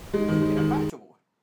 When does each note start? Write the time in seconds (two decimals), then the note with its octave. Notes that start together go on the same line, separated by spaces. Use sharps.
0.13 G#3 D#4
0.28 D#3
0.35 G#4 C5
0.42 G#3
0.57 D#3 D#4